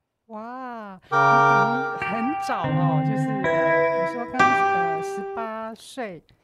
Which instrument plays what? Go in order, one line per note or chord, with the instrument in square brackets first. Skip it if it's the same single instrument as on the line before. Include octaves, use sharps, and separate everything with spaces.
[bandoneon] C#3 A#4 G5 D6
[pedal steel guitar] G4
[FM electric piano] D3 D#3 [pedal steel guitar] C4
[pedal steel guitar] E4 [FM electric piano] B4 G#6 A#6
[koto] G4